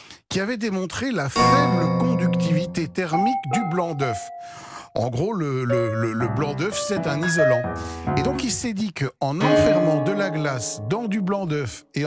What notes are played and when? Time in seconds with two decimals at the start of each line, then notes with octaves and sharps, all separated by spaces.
1.36 F2 B2 A#3 F#4
1.74 F3
3.13 G5
3.51 A#4 F#5
4.02 F5
5.70 C#5
6.20 C2
6.72 D5
6.97 E3
7.23 G#6
7.38 D#5
7.64 E2
8.07 D2
9.40 D3 D#3 G#3 C#4 G#4